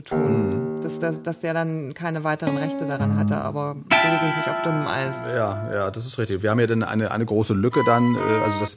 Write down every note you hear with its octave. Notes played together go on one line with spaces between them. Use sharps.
D#2
C#4
G#2
E4 F4 E5 G5 A5
B5
D#4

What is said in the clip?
tun, mm. dass, dass, dass der dann keine weiteren Rechte daran hatte. Aber bewege ich mich auf dünnem Eis. Ja, ja ja, das ist richtig. Wir haben ja dann eine, eine große Lücke dann, äh, also das